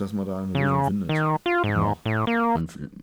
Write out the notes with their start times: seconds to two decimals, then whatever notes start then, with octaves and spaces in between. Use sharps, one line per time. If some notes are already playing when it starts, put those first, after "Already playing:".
0.55 C#3
1.09 D#3
1.46 F4
1.64 G#2
2.06 A2
2.27 A#3